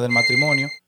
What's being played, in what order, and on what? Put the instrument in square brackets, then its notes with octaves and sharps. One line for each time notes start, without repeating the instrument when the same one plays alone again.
[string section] C7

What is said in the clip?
del matrimonio,